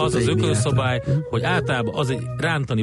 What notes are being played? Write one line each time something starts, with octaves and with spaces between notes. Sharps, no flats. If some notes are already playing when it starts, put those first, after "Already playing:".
Already playing: F#4
B2 D#5
D#5
C#5
B4
B2 B4
A#4
G#4
A#4
B2 D#5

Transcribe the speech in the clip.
az az ökölszabály, uh-huh. hogy általában az egy rántani